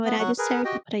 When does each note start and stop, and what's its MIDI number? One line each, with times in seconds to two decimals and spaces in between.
0.04 0.16 59
0.19 0.31 54
0.19 0.31 78
0.19 0.31 85
0.38 0.62 68
0.38 0.62 70
0.38 0.62 71
0.65 0.77 66
0.65 0.77 67
0.65 0.77 75
0.65 0.77 79